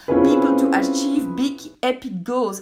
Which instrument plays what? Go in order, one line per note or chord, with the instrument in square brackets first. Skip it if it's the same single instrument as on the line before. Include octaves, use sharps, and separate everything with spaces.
[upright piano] C4 C#4 E4 F4 G#4 B4